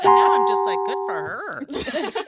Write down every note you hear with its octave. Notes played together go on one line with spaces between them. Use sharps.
G4 F#5 G#5 A#5 C6